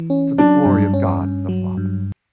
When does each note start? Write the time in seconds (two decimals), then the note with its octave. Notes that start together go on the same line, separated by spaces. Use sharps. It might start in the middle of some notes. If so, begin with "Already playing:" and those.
Already playing: E3
0.10 C#4
0.38 F#3 D4
0.66 G2
0.94 C#4
1.21 G2
1.49 F#3
1.77 G2